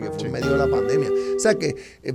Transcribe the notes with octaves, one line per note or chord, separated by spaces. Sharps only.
D#3
D#2 C#4 G4 F6
B3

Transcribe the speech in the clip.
que fue en medio de la pandemia. O sea que, eh,